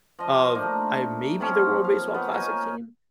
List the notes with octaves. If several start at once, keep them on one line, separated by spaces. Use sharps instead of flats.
F3 D#5
A3 A#3 D4 D#4
C3 F3 C#4
F5
B3 D#4
A#3 D#4 C#5 G#5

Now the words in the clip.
of I maybe the World Baseball Classic team.